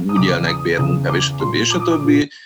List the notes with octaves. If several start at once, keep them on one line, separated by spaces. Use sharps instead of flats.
D#6
E2 C#3 E3 D6
D#6
E2 C#3 E3 D#6
D6
A#2 F3 C6
D6
D#6
D6
A#2 F3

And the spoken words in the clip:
úgy élnek bérmunkából, és a többi, és a többi,